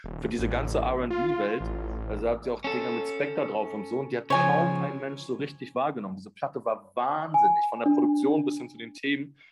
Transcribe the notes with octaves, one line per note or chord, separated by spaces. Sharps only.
D#1
A1
F4
A1
A1
C#4 A4
C#3 F3 C#5 G#5
G#5
D4